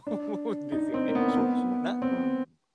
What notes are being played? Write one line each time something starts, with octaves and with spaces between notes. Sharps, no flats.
D4
D#4
C4
A#3
B3
C4
B3
C4